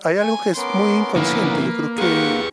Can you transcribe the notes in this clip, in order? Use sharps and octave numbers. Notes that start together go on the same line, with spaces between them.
G#5
B3 C#4 A#4 C6 D6
D3 F3 A#3 E4 B4
F4 G4 G#4 A#4 B4 F#5 C#6